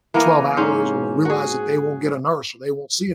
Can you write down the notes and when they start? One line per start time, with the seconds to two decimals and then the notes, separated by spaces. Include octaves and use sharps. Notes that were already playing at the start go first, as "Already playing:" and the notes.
0.14 E3 A#3 B3 A#4
0.57 G#2 C#4 C5
1.25 F#4 G#4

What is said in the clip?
12 hours or realize that they won't get a nurse or they won't see a